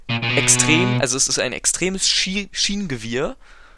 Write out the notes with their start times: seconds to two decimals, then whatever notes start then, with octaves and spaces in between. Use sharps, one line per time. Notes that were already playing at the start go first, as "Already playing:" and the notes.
0.10 A#2
0.23 A#2
0.29 B2